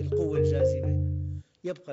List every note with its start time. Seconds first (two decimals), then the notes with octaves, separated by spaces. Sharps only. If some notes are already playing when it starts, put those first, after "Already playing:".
Already playing: F2 C#3
0.12 G#4
0.35 F2 C#3 A#4
0.60 C5
0.84 F2 C#3